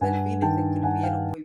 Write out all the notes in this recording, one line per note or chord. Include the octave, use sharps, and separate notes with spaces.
G2 F#5 G#5
D#3 G5 A5
G2 F#5 G#5
F5 G5